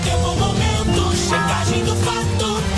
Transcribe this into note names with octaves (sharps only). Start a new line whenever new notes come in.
B4 F5
D#1
A#1 F4 F7
A#5 C6 D#6 E6 G#6
A#3 F4